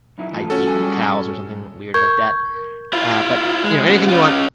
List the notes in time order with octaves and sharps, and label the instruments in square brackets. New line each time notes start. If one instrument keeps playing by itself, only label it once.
[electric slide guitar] F#2 D#4 E4
E3 A3 F4
[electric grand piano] C#4 F#4 A4
[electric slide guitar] F3 G3 G#5
G3 G#4 C#5
[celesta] A#4 C#6 G6 G#6
[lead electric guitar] E4 F4
G#3
C#3 F#4
C#4 F4